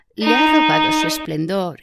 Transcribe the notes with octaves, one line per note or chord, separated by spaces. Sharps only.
D#4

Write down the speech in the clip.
le ha robado su esplendor